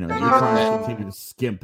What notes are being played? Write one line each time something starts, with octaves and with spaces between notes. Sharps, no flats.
A4
A#3
C4
A3